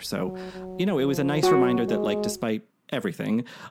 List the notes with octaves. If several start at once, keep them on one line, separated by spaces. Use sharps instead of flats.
F#3
F#3
F3
F#3 F#4
G#3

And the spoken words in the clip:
So, you know, it was a nice reminder that like despite everything,